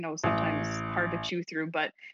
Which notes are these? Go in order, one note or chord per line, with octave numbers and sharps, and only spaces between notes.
A1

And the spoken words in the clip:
know, sometimes hard to chew through, but